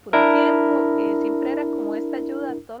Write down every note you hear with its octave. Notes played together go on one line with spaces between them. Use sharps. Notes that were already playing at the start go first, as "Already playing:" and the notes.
D4 E4 A#4